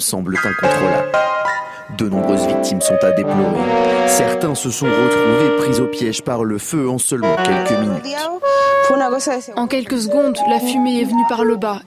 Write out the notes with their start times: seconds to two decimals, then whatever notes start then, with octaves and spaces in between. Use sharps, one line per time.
0.35 D#6 F6 G6 G#6 B6 C7
0.63 D3 C5 C#5 G#5 E7
1.14 D#5 G5 C6 F6
1.45 B5 F6 A6 A#6
2.11 G3 A3 C4 D4 E4 G4
2.80 C#5 D#5
3.23 D3 G3
3.54 F#3 A#3 B3
4.82 D4 A#4
7.23 E4 A#4
7.37 F#3 F#4
7.51 G4
7.66 D5
8.44 C#5
10.08 D5
10.38 G#5
10.61 B3
10.75 G#5
10.98 C4
11.12 A#5
11.38 A4